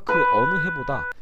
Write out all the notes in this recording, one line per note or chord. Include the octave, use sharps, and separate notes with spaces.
B4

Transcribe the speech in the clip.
그 어느 해보다